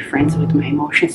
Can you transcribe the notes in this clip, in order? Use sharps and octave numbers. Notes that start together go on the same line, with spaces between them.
A#2 D#3 E3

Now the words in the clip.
friends with my emotions